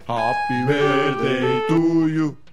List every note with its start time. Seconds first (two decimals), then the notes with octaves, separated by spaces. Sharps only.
0.17 G#5
0.80 G4
1.41 A4